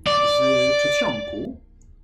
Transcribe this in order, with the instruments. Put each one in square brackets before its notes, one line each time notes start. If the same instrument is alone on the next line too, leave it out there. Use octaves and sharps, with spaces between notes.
[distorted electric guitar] D5